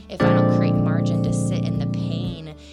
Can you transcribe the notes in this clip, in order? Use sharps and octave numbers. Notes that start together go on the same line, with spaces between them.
A#2 D3 F3 G#3 C4 D5